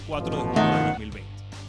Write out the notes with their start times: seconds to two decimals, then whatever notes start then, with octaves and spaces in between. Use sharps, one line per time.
0.19 A1 B2 F3
0.56 D#3 A3 F#5